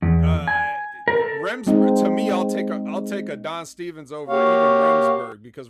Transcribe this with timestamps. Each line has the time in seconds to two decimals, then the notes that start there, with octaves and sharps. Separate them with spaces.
0.02 E2
0.48 G#5
1.08 A#4
1.19 A4
1.67 G#3 C4 D#4
4.28 A#3 F#4 G4 C#5 F5